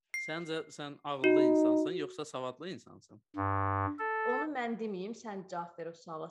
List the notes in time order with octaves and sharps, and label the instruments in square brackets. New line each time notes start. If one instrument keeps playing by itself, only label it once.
[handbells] C7
[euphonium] D#4 [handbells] F#4
[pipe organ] G2
A4